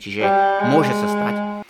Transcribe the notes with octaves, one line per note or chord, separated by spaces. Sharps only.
G3
G#3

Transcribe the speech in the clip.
Čiže môže sa stať,